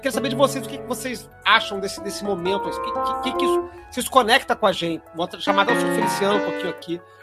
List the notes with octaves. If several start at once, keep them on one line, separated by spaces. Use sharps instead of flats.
C#3 A3
E5
E4
D#5
A#4
C5
C4
F4
C5
D4
F3 C#4 A#6
D2 A#5
D4 B4